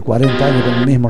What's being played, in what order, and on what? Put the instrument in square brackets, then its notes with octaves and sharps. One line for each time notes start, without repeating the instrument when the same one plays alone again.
[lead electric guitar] F3 D#5 [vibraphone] B3 F#4 [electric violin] G4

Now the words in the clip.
40 años con el mismo